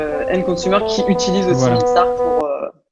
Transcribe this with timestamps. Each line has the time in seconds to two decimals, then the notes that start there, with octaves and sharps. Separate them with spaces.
0.11 C4
0.63 B3
0.80 A3
0.98 B3
1.15 B3
1.67 B3
2.19 B3